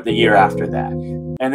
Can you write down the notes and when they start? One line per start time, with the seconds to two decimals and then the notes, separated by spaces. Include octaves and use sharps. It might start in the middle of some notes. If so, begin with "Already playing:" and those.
0.09 D2 C3 F3 B3 D#4 G#4
0.24 B4
0.37 C5
0.68 D#2 D#3 B3 F4